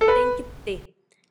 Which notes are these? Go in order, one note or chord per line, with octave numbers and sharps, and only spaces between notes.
A4
B4